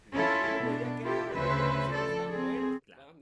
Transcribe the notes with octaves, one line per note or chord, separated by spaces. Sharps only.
C#4 E4 F4 A4
B2 B3 D4
E4 F4 G4 A4
D2 C#3 C#4 B4 C5 E5
F3 A4 D5
C4 G#4